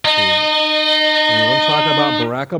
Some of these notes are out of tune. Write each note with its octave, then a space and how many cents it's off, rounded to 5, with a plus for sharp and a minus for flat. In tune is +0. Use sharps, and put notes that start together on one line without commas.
D#4 -35 D#5 -15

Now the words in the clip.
to it. When we want to talk about baraka